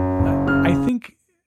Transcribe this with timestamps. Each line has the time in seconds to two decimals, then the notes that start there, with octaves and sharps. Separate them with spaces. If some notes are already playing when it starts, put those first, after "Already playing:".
Already playing: F#2
0.19 F#1
0.47 C#3 F6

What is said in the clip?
uh, I think